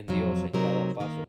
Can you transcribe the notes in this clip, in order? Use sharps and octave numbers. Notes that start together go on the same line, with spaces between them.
F2 C3 F#3
C3 F#3 A3 D#4 A#4
D#3 A#3